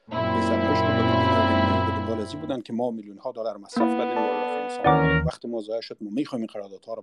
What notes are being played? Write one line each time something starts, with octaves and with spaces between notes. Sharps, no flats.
F#2 A#2 C4 E4
A#3 B3 E4
A4 D5 A5
D#2 E3 C#4 A#4 D5 F#5 D6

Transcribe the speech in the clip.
به سرنوشت بود و کمپانی های بین به دنبال ازی بودن که ما میلیون ها دلار مصرف کردیم وارد افغانستان آمدیم وقت ما ضایع شد ما می‌خوایم این قراردادها رو